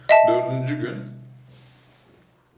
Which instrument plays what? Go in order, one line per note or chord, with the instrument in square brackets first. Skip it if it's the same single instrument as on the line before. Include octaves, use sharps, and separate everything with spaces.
[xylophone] D#5 E5 A5